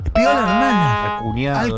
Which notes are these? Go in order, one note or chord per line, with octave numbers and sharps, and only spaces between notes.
E5
G#3 F5
A3
G#3 F5
G#5